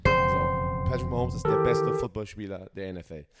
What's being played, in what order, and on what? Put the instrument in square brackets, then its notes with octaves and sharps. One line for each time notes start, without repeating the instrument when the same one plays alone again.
[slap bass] E1 F2 C#3 [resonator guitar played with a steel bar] C5 [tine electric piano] C7
[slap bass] D#3 E3 [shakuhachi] G4 [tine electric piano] A4 A#4